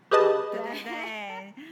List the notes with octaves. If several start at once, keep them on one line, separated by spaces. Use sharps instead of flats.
G4 G#4 B4 D#5 A5